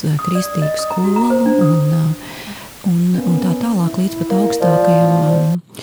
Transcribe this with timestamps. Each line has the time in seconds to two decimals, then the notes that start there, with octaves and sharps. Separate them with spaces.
0.19 D#6
0.35 D5
0.62 D#5
0.79 D#6
0.90 A#5
1.04 F#4
1.16 A#5
1.30 C5
1.46 D4
1.61 D#6
3.13 A#3 B3 C#4
3.83 E4
4.30 A#3
4.61 F3 D5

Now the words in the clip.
eh, kristīgu skolu un, eh, un, un tā tālāk līdz pat augstākajam, um,